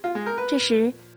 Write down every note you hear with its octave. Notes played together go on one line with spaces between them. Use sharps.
F4
G#3
A#4
B4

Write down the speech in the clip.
这时